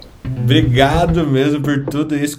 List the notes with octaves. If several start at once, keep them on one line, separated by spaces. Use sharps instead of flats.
C3
B2
A#2
B2
C#3
D#3
E3